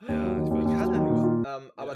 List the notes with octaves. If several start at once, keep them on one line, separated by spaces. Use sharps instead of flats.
D#2
F#3
D#3
D#2
D#2
F#3
D#3
A#2
F4